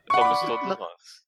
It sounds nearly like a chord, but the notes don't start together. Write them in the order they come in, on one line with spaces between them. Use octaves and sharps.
C#6 F#5 D5 B5 D6